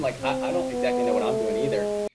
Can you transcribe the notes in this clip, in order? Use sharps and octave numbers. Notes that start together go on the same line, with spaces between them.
C4
B3
A3
G#3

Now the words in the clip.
Mm. Like, I, I don't exactly know what I'm doing either.